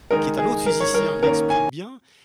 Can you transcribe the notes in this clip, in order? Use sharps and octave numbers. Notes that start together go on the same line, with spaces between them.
D#3 G#3 D#4 A#4
G#4
A#4
C#5
A#4
D#3 A#3 C#4 A#4
G#5